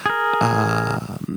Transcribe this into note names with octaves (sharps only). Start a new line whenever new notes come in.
G#4 A#4